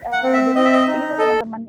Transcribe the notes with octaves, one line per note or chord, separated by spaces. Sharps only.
F#5
C4
E5
C4 D#5
E5
D#5
D#4
A4 D#5